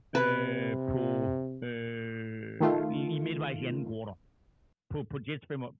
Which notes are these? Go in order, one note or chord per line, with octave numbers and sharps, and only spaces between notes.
C3 B4
D#3 A3 F4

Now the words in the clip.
øh, på, øh, i, i midtvejs i anden kvartal. På, på Jets, 5,